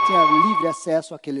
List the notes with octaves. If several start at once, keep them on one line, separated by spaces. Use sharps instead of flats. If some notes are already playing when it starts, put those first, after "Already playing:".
Already playing: C#6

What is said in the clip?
tinha livre acesso àquele